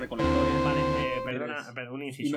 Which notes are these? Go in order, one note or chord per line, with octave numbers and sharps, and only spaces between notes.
D#2 D3 C4 E4 C5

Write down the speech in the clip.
recolectores. Vale, eh, perdona, un Y inciso.